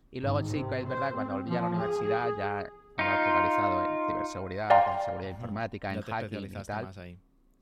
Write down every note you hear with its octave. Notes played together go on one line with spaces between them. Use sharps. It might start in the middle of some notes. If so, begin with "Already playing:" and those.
G#1
C3
C5
C4
F3
G#4
D#4 F4
D5 F5 G5 G#5 A#5 C6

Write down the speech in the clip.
Y luego sí, que es verdad, cuando volví a la universidad ya estaba focalizado en ciberseguridad, en seguridad informática, en hacking y tal. Más ahí.